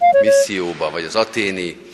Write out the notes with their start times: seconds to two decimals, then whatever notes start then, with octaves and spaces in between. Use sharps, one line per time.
0.02 F5
0.14 C#5
0.26 C#5